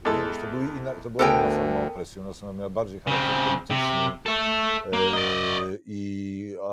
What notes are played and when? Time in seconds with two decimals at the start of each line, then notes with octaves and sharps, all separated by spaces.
0.05 E2 G#3 A4
1.19 D2 B3 A4 A#4 G5 G#5
3.07 C#3 C4
3.70 C3
4.26 A4 E5
4.93 A#3
5.13 D5 D#5